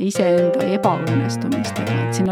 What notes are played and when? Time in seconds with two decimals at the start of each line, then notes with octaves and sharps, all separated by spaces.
0.15 F3
0.38 G3
0.61 G3
0.84 C#3
1.07 A#2
1.52 G#2
1.64 G2
1.76 G#2
1.87 A#2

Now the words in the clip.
iseenda ebaõnnestumistega, et siin